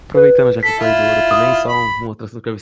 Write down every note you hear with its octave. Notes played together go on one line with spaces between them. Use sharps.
B4
A4 B6
E4 F4
D#6
B5